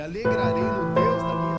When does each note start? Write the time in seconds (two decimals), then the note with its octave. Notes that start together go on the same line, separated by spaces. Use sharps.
0.25 A2 B4
0.43 A2
0.61 A2
0.78 E3
0.96 A2 C5
1.14 E3
1.32 E3